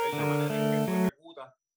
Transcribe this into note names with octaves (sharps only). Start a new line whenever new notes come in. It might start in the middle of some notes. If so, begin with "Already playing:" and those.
Already playing: A#4
D3
A3
F#3